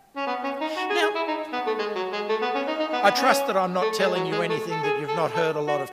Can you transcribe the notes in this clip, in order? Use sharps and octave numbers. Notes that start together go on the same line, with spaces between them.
C#4
B3
C#4
D#4
F#4
G#4
G#4
E4
D#4
B3
A3
G#3
F#3
G#3
A3
B3
C#4
D#4
D#4
B3
B3
C#4
A3
G#3
F#3
G#3
A3
A4
G#4
A4
A4
F#4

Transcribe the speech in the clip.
Now, I trust that I'm not telling you anything that you've not heard a lot of